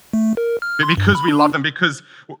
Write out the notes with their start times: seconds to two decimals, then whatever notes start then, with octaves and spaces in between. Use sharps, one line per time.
0.13 A3
0.37 A#4
0.62 F6
0.83 C6
0.97 G2
1.15 B5
1.28 D4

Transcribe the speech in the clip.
them, because we love them, because